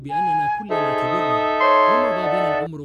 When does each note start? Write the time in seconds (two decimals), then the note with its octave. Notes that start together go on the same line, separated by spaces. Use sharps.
0.10 G#5
0.70 D#4 G#4 A4 C5 E5
1.05 D#6
1.60 C#5 C6
2.22 D5 F#5